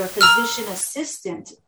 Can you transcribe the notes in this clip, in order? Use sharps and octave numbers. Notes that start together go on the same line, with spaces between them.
A#5 E6 F6